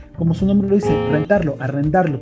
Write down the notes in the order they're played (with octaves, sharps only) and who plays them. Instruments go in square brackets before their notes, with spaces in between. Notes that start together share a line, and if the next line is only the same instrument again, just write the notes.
[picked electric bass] F2 B2 G3
[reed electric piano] E2 G#4 [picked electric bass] A2 [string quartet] A#3 C4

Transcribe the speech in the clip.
como su nombre lo dice, rentarlo, arrendarlo.